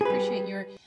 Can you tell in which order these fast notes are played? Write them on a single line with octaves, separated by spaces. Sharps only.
G#4 B4 G3